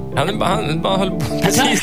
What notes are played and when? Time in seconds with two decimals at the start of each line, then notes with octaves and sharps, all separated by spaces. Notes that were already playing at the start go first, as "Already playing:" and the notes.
Already playing: C2
0.12 E3 C5
0.32 D2
0.52 E3 F#5
0.71 E3
0.91 D2 E5
1.11 D3
1.30 D3 E5
1.49 D3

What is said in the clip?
Han, han bara håller på. Precis.